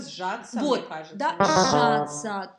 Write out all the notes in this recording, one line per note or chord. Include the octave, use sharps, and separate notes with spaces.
G3
D#4
F#3
C4
D3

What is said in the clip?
сжаться, вот, мне кажется. Да, нет? сжаться.